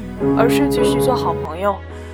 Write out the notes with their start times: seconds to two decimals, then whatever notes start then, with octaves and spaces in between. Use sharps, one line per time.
0.20 C#3 G#3 C#4 G#4
0.50 G#4
0.77 C#3 G#3 C#4 B4